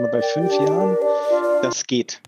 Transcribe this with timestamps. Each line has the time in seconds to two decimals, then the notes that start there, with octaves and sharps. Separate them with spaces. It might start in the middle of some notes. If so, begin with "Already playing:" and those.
Already playing: D5
0.19 A#4 G5
0.40 G4
0.47 D4
0.61 G4
0.75 D4
0.81 A#4
1.01 D4 D5
1.22 D5
1.29 F4
1.43 D5
1.56 F4